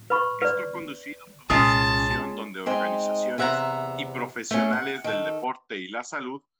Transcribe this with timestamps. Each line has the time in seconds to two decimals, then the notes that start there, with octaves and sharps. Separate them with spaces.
0.10 B4 B5 C#6
0.42 B4 D5
1.50 C2 A#2 G#3 C#4 F4 A5 D#6
2.66 G#3 C4 D#4
3.38 E2 C3 E5 F#5 G#5 A#5
4.51 A3 C#4
4.73 F#5
5.04 D#3 A4